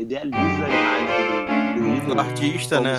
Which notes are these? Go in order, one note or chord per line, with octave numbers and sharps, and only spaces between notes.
F#2 D3 G#3 G4
A#3 D#4 G4 G#4 B4 C5
F4 A4 C5 D5
A3 C#4 D4 F4
A2 D3
B2